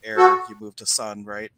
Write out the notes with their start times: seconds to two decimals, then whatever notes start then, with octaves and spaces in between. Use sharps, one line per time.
0.17 F#4 A4